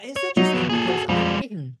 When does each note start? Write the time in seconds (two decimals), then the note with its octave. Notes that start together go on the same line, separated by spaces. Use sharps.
0.16 C#5
0.37 F#3 D#4
0.53 F3 B3
0.69 A#2 G#4 A4
0.88 F#4
1.09 F2 G3 G#3